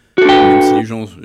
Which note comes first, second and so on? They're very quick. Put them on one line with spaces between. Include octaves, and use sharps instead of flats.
F#4 A4 D4 G5 B4